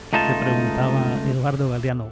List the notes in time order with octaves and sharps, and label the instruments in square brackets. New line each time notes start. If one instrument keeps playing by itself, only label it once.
[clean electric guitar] C#2 A3 D#4 F4 A5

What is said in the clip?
se preguntaba Eduardo Galeano.